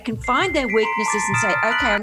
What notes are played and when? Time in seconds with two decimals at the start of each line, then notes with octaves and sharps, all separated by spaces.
0.24 C7
0.69 B6 D7
0.83 A#5 C6 D7
1.06 A5 D6 A6
1.34 D#6 F6 A6 D7 E7
1.70 B5 F#6 B6 D7 F#7